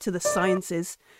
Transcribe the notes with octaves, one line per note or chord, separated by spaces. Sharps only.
D5